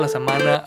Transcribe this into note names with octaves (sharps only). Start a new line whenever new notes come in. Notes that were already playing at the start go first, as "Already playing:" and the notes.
Already playing: A4
D5
C5